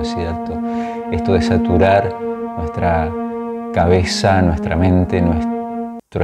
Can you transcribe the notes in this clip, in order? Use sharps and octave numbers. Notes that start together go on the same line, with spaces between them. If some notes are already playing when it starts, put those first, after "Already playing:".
Already playing: A#3
A#3
A#3
G#3
A#3